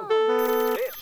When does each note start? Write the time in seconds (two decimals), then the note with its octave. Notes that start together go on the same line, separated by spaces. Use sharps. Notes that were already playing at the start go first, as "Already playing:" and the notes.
0.10 A4
0.29 B3
0.48 A4